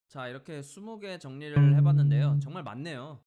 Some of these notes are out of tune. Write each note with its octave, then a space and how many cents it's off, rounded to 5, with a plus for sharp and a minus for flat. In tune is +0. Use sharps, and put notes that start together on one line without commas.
D3 -40